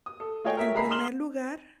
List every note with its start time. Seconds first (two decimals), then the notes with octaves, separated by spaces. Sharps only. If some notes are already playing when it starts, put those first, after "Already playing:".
0.06 D#6
0.20 A4
0.44 A3 F4 G#4 C#5 D#5 G5
0.57 A#4 E5 B6
0.74 C#2 G#4 A#5 B5 C7
0.90 C6 D#6 F6 E7 F#7 G7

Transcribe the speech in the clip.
En primer lugar,